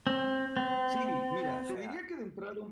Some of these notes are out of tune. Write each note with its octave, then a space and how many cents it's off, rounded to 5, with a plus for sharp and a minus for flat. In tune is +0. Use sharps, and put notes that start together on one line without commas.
C4 +20
C4 -35